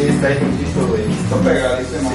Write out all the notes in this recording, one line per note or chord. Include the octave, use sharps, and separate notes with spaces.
F#3 B3 D4
C3
F#3 B3 D4
E2
D3 F#3
E2
D3 F#3
A2
F#3 C4